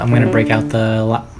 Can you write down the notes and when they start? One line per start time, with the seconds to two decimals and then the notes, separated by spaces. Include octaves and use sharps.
0.12 D3
0.19 C3
0.26 F#3
0.33 D3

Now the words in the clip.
I'm gonna break out the